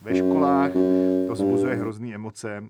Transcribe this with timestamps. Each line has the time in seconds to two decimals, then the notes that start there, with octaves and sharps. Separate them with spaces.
0.10 F#2
0.74 F#2
1.39 G2